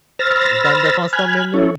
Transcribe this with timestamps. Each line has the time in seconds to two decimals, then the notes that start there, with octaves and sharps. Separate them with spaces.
0.19 C5 B5 E6 F6 A6 A#6
1.13 G#5 B5 F6 F#6 G#6
1.54 C#4 E4 A4 C#5